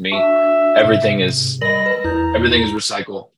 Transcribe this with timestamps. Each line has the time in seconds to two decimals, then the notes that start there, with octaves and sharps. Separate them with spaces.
0.12 D4 F#4 E5
0.85 G#2 C3
1.61 G3 A#4 D#5 B5 A#6
1.86 B4
2.04 E2 E4 A#5 G6